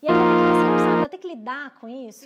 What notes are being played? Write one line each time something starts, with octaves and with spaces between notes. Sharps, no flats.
F3 A#3 D#4 F4
G#4